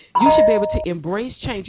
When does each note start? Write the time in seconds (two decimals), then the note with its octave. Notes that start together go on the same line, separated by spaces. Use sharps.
0.15 B5
0.21 A#5
0.26 D#5